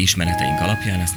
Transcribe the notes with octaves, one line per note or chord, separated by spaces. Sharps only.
A#2 F#3 C4 D#4 G#5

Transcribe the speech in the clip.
ismereteink alapján, ezt